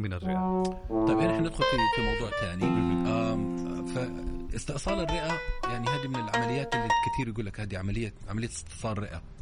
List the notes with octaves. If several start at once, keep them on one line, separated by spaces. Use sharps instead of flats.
F#3
A2
C5
A#5
A#4
D5
F3 C4
E4
A4
B4
F#4
B4
D#4
A#3
A#3
A#5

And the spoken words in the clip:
من الرئة؟ طيب هنا حندخل في في موضوع ثاني فاستئصال الرئة يعني هذه من العمليات اللي كثير يقول لك هذه عمليه عملية استئصال رئه